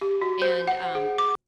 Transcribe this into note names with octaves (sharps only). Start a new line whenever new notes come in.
G4
F#4
C5
F#5
G#4
D6